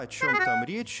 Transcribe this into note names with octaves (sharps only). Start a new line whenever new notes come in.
C5
B4
G#4
F#4
F#5